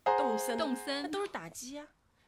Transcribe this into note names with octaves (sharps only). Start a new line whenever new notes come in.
G#4 C5 F#5 G#5 A#5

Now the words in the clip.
动森？动森那都是打鸡啊，